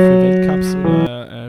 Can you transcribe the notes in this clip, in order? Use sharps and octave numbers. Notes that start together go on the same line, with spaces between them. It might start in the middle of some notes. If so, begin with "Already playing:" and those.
Already playing: F#3
E3